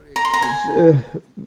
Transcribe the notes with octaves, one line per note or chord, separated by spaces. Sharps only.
A#5
C6
A#5
G#5